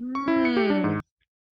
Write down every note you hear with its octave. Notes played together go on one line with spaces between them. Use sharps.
C#6
E4
C#7
G4
D4
G#2